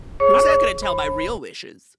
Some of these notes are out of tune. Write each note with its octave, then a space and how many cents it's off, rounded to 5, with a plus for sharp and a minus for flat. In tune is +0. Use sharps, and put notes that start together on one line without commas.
G#4 +0 C#5 -15 C#6 +35
C#5 -45 B5 +15